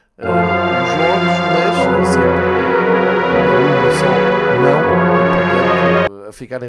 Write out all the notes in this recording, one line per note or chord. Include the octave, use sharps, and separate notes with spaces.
F#2 F3 F5
F5
F2 C#3 F#3 B4
A#4
D#2 C#3 F#3 B4
F#2 C#3 F3 C#5
D#5